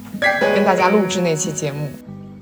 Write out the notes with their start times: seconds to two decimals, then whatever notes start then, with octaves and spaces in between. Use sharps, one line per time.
0.22 D5 G5 G#6 B6 C7
0.41 G#3 B4 C#5 G#5
0.78 F#3 D7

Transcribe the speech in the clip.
跟大家录制那期节目，